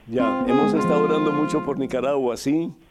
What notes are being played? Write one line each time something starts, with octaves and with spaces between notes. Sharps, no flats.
C4 F4
B3
G#4
G#3
F4
F3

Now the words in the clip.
Ya, hemos estado orando mucho por Nicaragua, ¿sí?